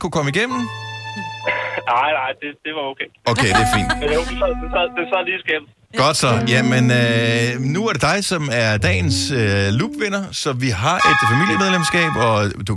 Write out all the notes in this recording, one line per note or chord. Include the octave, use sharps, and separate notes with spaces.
G4 G5
A2 A5 C6
C5 D5 B5
F#1 B3 F#5
B2 A3 A#3
F#2
C#4
D4
G#5 C#6 D#6 G#6 A6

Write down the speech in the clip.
kunne komme igennem? Nej, nej, det, det var okay. Okay, det er fint. Men jo, det sad, det sad, det sad lige skæmt. Godt så. Jamen, øh, nu er det dig, som er dagens øh, loopvinder, så vi har et familiemedlemskab, og du